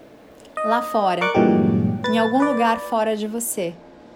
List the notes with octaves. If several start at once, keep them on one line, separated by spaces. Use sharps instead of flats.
D#5
A#4 D5 C#6 D6 F#6
G2 A#2 E3 F#3 G#3 G4
B4 A6
B4 D5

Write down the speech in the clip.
lá fora, em algum lugar fora de você.